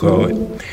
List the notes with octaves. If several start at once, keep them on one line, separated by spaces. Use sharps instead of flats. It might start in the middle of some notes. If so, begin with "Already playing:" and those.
E3
F3
A3